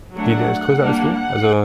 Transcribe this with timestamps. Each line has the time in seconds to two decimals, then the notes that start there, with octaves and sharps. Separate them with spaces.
0.15 F#3 A3 D4 F#5
0.79 G3 A#3 D4
1.12 F#5